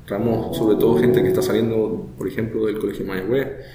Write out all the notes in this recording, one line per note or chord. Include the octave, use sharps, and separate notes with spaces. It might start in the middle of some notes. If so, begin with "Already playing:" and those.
F#1 E2 B2 F#3
E2 C#3 E3
D#2 D#3 F#3 F#4
G#1 F#2 C#3 E3